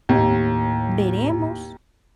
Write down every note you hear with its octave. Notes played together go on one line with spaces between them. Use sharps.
D#2 A2